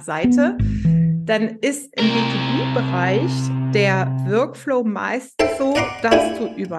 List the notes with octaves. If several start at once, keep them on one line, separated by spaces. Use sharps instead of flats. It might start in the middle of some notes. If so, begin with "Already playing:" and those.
B3
G#1
E3
C3 A#4
A4 C5 E5 G5 A5
D5 D#5 F#5 A#5 C6 D6
A3 D4 E4 F4 G4 G#5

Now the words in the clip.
Seite dann ist im B2B-Bereich der Workflow meistens so, dass du über